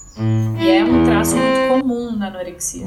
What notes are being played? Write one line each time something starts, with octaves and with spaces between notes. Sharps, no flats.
A2
E4
E2
C4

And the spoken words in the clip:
E é um traço muito comum na anorexia.